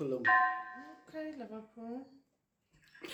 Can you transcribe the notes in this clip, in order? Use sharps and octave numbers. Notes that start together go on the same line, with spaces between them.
F#5 C6 G6 A6 A#6